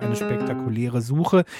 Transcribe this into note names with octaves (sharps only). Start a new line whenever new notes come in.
G#3
G#3
C3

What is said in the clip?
eine spektakuläre Suche.